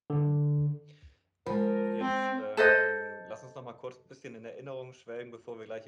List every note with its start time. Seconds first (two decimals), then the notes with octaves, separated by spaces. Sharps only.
0.10 D3
1.46 F3 G#3 A#4 B5
2.01 C4
2.57 A4 B4 C5 D#5